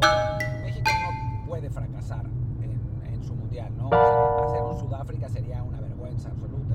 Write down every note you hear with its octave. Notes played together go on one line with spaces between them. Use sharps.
D#5 G#5 D6 E6 F#6 G6
B6
A5 G6 C7 D7
A#4 D5 F5 F#5 A5 B5